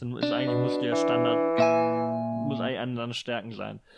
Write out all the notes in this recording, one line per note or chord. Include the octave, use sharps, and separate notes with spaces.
D4
B2
E3
A#2 E5 G#5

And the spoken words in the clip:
dann ist eigentlich, muss der Standard, muss eigentlich eine deiner Stärken sein.